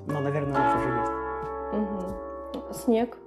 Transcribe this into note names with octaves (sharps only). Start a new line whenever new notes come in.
C#5
C#4 E4 A4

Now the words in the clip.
Но, наверное, она тоже есть. Угу. Снег.